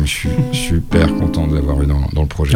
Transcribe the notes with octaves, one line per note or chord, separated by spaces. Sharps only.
B3
D#3 G#3 C4 D4 D5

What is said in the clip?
Je suis super content de l'avoir eu dans, dans le projet.